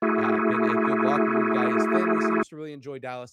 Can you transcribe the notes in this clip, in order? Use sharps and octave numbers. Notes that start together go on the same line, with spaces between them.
A3 E4 F#4 G#4